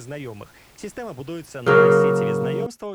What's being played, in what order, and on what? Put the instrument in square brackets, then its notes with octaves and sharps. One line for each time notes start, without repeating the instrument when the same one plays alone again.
[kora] C#3 F#3 A#3